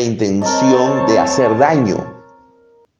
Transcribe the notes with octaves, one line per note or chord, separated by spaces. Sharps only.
C4 A#4 C#5 D#5 A5